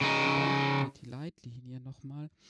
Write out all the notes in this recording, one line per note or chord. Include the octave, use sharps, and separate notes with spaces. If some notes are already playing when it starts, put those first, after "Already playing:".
C#3 D#4